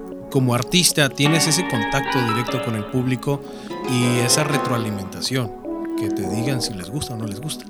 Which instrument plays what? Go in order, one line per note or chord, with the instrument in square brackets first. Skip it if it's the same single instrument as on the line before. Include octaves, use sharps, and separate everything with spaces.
[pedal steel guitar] G3 D4 F#4 [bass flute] C#4
[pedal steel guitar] A#4 A5
A#4 G#5
G4 A#4 B4
E6
F#3 G#4 D5
[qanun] F3 B5
G#4 G5
B4 C5 E5
C3 F4
C#4 A4 C5 E5
B2 C4 C#5 C6
[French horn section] E4
D#2